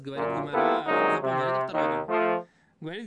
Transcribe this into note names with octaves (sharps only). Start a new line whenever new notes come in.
F#2 A#2
A#3 B3 E4 F4 G4 A4
C2 F#2 F#3 G#3 A#3 D#4
C3
D#2 D#3
F3 A3